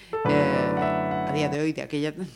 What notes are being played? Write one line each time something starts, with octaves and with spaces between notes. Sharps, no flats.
A4
F#2 D3 A3 E4 B4
D5
F#5
E5
F#5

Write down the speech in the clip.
eh, a día de hoy, de aquella,